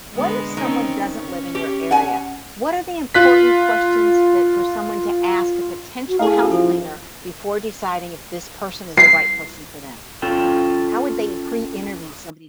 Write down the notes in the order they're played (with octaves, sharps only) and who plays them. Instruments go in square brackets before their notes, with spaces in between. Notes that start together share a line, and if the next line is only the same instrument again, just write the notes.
[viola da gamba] D3 G#3 B3
[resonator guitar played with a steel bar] D#3 [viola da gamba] C4 C#4
[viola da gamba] C#4
[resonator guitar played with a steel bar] G4
F#5 G#5
[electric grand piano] F4 F#6 B6
[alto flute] F#4
[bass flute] A3 [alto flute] E4 [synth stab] G#4 F5
[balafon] C#4 F#4 G4 [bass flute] A4
[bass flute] F3 [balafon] F4
[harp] C7
[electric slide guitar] C#4 F4 A4 G5